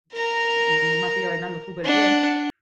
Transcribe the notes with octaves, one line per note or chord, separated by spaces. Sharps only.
A#4 A#5
D4 F#5